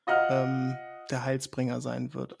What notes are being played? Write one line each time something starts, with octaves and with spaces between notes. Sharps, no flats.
F4 D#5 F#5 F6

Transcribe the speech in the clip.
ähm, der Heilsbringer sein wird.